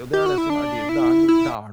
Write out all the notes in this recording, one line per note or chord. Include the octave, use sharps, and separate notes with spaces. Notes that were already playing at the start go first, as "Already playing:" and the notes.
G4
F#4
E4
D4
E4
E4